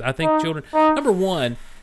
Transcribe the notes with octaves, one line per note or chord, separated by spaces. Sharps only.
D#4
D#4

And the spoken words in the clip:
I think children, number one,